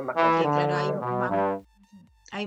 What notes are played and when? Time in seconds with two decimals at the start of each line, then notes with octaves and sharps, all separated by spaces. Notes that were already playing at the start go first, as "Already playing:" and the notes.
0.16 E3
0.43 D3
1.00 B2
1.27 G2